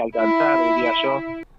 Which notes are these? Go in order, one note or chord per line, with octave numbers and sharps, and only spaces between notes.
E4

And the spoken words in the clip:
alcanzar, diría yo.